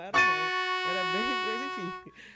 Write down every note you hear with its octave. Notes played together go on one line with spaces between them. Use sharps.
F#4 C#6 A6 D#7